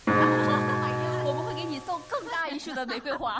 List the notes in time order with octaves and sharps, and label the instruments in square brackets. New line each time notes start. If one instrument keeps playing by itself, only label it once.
[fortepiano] G#2 [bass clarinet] B2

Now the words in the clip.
Oh my god！我们会给你送更大一束的玫瑰花。